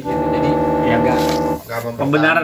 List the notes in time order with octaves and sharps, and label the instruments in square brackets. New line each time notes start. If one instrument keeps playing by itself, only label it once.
[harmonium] D#2 E3 D4